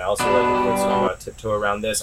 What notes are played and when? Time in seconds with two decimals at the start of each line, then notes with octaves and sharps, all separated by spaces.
0.20 B2 B3 D4
0.55 G3
0.90 B2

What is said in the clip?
else. You're like, okay, so I've got to tiptoe around this.